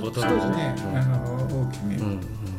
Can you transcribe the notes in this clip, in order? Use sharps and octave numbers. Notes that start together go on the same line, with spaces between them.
G2 D4 E4 G5 F#6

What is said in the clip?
ボトルが少しねね、あの大きめ、うん